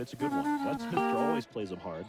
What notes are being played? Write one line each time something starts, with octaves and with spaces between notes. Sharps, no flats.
D4
C#4
D4
C#4
A#3
B3
A#3 G4
A#3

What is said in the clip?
It's a good one. Westminster always plays them hard.